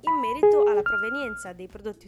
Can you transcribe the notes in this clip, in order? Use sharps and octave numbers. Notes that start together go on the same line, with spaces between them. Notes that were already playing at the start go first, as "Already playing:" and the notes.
B5
G#4
F6